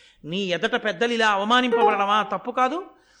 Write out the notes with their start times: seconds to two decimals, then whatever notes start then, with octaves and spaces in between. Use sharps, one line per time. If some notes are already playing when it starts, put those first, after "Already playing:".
1.72 A#4
1.81 G#4
1.90 G4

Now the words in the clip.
నీ ఎదట పెద్దలు ఇలా అవమానింపబడమా తప్పు కాదు.